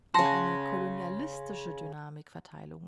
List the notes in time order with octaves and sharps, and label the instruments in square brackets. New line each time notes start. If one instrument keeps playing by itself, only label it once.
[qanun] C#3 F#5 [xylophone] A5 [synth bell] C6 A#6